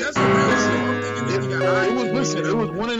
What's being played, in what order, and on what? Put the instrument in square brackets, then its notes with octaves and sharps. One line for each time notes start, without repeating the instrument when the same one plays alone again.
[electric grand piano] A1 C3 C#6 [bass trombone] G3
[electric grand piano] G#2 G#6 [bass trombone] B3
[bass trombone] C3
[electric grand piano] F#4 C#5
[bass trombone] D#3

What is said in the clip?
that's a real listen, show. I'm thinking this it, nigga high. it was listen. It was one of